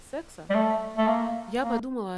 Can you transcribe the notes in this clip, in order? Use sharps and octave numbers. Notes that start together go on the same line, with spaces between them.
G3
A3
A3
A#3
A#3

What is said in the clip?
секса. Я подумала